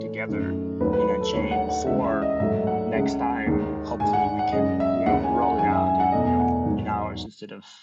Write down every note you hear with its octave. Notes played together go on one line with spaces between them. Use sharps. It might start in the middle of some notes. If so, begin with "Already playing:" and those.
Already playing: A2 E3 A3 C#5
F#2 D#3 A3
D#2 D#3 F#3 A3 B4
B4
A4
D#2 D#3 A3 C#5
F#5
F#5
C#2 C#3 E3 E5
E5
D#5
G#2 F#3 A3 E5
F#5
C#2 C#3 G#3
D#2 D#3 G#3
G#2 D#3 G#3 G#5
F#5
F#5
F#2 C#3 G#3 D#5
E5
D#2 C#3 E3 F#5
G#5
F#5
F#2 D#3 G#3 G#5
E5
G#5
F#5
E2 B2 A3 D#5
G#5
F#5
G#2 D#3 F#3